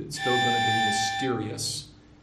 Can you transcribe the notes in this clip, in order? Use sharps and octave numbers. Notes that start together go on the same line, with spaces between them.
G5 A6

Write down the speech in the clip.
It's still going to be mysterious.